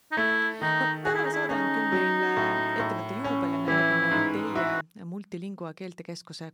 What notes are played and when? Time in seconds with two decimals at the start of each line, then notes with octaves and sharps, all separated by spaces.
0.12 D#4
0.17 A3 E4
0.61 D#3 D#4
1.05 F#4 G#4
1.15 E4
1.24 D#4
1.33 E4
1.48 C#4 D#4
1.92 F#3
2.37 A2
2.79 A2
3.24 C#4
3.68 E3 E4
4.11 G#2
4.55 E4 F#4